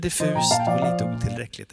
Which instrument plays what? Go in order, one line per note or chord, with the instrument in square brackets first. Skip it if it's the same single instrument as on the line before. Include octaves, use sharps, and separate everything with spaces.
[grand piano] F3 C5 D#5
A#2 G5 A#5
A#2 F5 A5
G5
F3 D5 F5
F3 D5 F5
A#2
A#2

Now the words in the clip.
diffust och lite otillräckligt